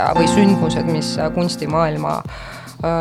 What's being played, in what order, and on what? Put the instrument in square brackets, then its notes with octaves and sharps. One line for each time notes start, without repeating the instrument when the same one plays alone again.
[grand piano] A#2 F3 C4 A5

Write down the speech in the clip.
või sündmused, mis kunstimaailma Äh,